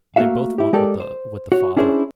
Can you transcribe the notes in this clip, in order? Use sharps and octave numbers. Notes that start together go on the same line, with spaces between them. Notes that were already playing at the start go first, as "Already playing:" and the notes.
A3 A#3 C#4 F#4 E5 F5
E4 G4
G#3 G4 A4 A#4 D5
C5
F#4 C#5
C#4 D4 E4 G#4 B4 C5